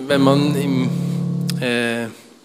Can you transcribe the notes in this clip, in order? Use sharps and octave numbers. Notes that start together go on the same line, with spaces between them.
C#3 F3 A#3 C#5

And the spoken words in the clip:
wenn man im, äh,